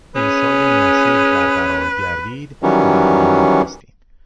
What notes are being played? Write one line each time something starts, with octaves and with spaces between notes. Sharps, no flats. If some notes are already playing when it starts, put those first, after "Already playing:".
C#4 G#4 B4
D#3 E3 F#3 G3 C#4